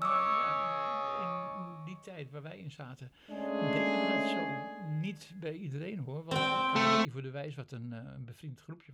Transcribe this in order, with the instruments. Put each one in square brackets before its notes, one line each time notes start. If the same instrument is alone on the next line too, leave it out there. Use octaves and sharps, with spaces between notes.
[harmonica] C#5 D#5 G#5 [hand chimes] D6 E6
[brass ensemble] G#3 A3 C#4 D4 G#4
[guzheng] C4 G5
[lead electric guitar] A3